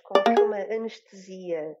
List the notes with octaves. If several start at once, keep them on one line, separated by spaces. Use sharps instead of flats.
D5
A#3
G#4